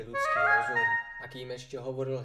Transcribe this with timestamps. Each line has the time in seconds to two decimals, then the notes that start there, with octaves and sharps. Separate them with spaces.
0.14 C#5
0.25 D#5
0.36 F5
0.47 G#5
0.76 A#5